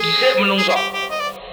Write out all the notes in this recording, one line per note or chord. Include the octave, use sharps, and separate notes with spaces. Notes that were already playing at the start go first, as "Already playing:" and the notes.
Already playing: G#4
G#4
G#4
G4
G4
D#5
D5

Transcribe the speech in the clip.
dhisik menungso.